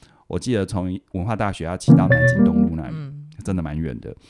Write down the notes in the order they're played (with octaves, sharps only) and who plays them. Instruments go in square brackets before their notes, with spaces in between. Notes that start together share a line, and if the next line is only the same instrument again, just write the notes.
[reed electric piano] C#3 E3 A#3 B3 C#4
B2 C#5 A6
G3 A#3